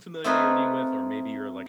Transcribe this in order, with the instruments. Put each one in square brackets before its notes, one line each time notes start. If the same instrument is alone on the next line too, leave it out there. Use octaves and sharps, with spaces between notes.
[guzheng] A3 C4 D#4 F4 G#4 B4